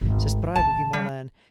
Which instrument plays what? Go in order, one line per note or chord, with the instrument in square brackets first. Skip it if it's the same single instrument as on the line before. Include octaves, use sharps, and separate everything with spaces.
[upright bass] G#1 D2
[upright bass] A1 D#3 [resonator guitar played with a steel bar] A5
[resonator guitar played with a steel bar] G3